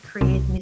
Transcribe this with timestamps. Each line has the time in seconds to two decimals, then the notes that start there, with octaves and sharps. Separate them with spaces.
0.21 C2